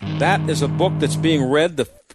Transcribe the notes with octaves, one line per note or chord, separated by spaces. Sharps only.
G2 D#3